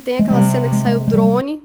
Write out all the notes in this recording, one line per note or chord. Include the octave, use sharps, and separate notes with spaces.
G#3
C3 G3
G#3
G#3
G#3
G3